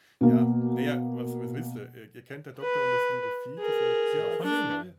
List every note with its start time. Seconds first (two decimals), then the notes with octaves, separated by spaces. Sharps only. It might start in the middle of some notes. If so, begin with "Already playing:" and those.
0.21 B2 A#3
2.61 B4
3.59 G#4 A#4
4.42 D4